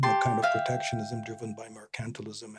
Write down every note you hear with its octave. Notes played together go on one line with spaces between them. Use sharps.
G4 A5 C6
E5 F5 G5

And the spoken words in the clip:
know kind of protectionism driven by mercantilism